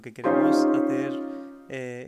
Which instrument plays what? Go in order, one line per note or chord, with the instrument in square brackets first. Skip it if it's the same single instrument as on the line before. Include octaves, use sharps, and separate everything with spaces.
[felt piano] C#4 D#4 F4 G4 C6